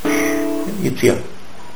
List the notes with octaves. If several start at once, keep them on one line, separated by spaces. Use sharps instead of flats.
D4 E4 G#4 A4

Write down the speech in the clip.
יציאה.